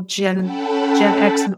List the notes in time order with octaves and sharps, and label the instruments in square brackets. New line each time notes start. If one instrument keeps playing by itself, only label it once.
[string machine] C#4 A4 F#5 G5 A5 B5